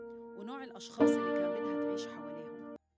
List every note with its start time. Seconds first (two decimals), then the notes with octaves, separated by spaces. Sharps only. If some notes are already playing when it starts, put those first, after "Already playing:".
Already playing: A#3 A#4
1.00 A#3 D4 A#4 D5